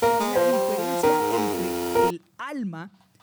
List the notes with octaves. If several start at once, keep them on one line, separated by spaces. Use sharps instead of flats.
A#3 A#4
G#3
F3 C5
G3
F3
D#3 A#4
G#2
A#2
G#2
F2
A#4